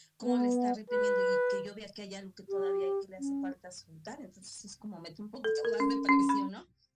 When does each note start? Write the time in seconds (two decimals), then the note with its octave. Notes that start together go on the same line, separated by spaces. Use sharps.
0.24 B3
0.90 B4
2.49 G4
3.19 C#4
5.44 A4
5.65 A#4
5.80 C#4
6.09 C#4
6.29 B5